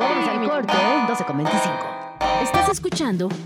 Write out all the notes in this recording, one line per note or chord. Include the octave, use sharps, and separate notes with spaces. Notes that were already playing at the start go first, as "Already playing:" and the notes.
Already playing: D#3 F#3 B3 D4
G#3 B3 D4 D#4
E3 G#3 C4 D#4
D#3 G3 C4
G4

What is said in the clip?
Vámonos al corte. 12 con 25. Estás escuchando